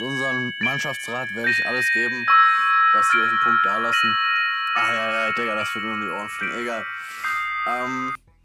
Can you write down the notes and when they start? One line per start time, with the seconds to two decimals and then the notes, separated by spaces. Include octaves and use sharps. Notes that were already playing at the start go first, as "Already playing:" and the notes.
Already playing: G#6 C#7 F#7
0.61 A6 D7 G7
1.44 G6 A#6 D#7
2.28 C#6 E6 G#6
3.10 F6 A6 D7
3.92 F6 A#6 D#7 F#7
4.75 D6 F6 A6 C#7 E7
5.59 A6 D7 F#7
6.41 G6 B6 D7
7.24 D#6 G6 C7